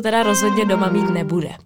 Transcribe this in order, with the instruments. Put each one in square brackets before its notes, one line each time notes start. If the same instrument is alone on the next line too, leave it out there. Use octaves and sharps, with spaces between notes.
[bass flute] C4 [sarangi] C5
[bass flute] C4
A#3
[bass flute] G#3 [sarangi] A#4
[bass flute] F3
G3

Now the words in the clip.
teda rozhodně doma mít nebude.